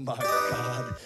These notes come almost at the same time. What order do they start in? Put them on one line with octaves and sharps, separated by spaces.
D5 G4 D#5 B4 D#4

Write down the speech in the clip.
my God,